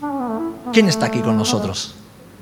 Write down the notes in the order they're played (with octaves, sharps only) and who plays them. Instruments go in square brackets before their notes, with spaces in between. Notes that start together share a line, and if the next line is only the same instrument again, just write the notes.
[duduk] D4
C#4
B3
A3
E4
B3
A3
B3
G#3